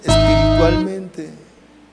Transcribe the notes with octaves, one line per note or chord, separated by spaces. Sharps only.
G#1 D#4 E5 A#5